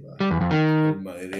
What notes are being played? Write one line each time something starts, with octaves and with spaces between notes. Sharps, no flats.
G3
E2
F2
D#3